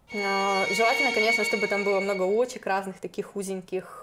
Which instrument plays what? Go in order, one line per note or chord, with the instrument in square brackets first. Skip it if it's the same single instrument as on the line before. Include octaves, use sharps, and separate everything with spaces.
[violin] A#4 C#7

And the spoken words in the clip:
А, Желательно, конечно, чтобы там было много улочек разных, таких узеньких.